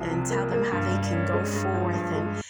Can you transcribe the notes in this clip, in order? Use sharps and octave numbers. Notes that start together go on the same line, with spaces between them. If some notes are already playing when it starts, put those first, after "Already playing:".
Already playing: C2 F3
C3
A#3
A#3
G2
G3
C#4
G#3
G2
F3
G2
G#3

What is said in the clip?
and tell them how they can go forth and,